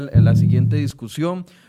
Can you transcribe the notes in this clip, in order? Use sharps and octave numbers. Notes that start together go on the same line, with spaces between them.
A2 D#3 F#3